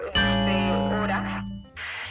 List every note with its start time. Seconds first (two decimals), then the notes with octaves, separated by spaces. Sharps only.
0.15 A1 C#3 G3 D4 D6 G6 F#7